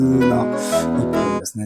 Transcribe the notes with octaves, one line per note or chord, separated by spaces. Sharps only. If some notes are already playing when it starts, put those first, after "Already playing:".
Already playing: E2
B2
B4
G#3
B3 C#5
E2 E5
B2 C#4
G#3 E4